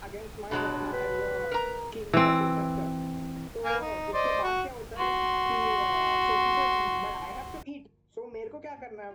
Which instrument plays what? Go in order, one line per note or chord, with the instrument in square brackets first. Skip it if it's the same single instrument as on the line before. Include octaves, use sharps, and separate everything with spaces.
[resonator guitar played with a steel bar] B2 F#3 G#3 [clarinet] D4
[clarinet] B4
[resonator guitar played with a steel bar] A#4 A#5
[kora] E3 C4
[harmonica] A#3 G#5
D#4
C5 D5 D#5
F#4 F#5
[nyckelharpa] F#4 C6